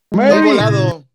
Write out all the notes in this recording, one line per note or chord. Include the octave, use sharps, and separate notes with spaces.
G#3
C6 D#6
A#2 C#3 E4 G#6 A#6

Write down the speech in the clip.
Mary, volado.